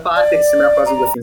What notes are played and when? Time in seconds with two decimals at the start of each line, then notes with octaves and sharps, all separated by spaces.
0.16 D5
0.86 A#5